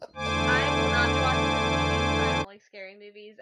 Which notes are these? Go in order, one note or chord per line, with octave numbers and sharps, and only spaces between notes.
E2 D3 A3 C5 G#5 D6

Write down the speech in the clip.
I will not be watching this movie because I don't like scary movies.